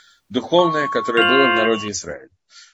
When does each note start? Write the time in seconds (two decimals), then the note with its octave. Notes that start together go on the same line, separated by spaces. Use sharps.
0.59 C#6
1.17 F4 C5 F5 F7 F#7